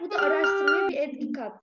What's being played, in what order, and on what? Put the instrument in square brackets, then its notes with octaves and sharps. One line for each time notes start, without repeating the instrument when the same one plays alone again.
[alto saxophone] G#4
[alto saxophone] G4 [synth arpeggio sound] F6
[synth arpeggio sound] F6
F6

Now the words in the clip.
Bu da araştırmaya bir etki kat.